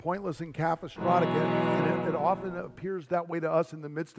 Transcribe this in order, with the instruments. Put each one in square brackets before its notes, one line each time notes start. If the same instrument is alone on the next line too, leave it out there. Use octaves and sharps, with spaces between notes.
[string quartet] B2 E3 F#3 G#3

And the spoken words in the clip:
pointless and catastrophic, and, it, it often appears that way to us in the midst